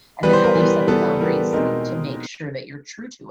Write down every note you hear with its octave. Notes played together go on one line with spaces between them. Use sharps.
E3 G3 B3 B4
C5
A#4
E3 G3 B3
E3 G3 B3 A4
E3 G3 B3 A#4
B2 G#3 C4 D#4 A#4